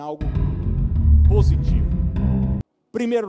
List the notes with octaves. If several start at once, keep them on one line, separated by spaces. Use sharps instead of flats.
D3
F2
F1
D3
D1
B2
C#3
E3
F3
F#2
C2
G#2